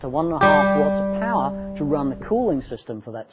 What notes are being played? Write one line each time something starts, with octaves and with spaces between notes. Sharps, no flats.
G3 G4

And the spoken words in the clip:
to one and a half watts of power to run the cooling system for that